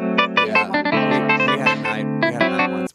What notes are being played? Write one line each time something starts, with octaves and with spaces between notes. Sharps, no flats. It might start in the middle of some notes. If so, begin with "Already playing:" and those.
Already playing: F#3 A3 C4
B4 D5
B4 D5
A4 C5
D4
D4
D3 A3 C4 E4
D4
A4 C5
C5
B4 D5
A4 C5
A4 C5
E4
F#3 C4 E4
D4 F#4